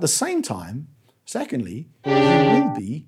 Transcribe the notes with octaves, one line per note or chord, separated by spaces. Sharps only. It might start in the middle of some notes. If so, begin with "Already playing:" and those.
C#3 D4 G4